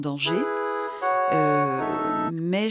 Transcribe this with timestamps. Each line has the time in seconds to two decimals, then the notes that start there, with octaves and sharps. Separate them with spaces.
0.25 E4 G#4 B4
1.01 F#4 C#5 F#5
1.78 D#4 A4 E5